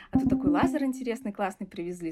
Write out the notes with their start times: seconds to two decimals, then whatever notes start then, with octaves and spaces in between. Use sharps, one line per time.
0.15 C4
0.26 B3
0.32 C4
0.47 D4
0.63 C4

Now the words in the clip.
А тут такой лазер интересный, классный привезли.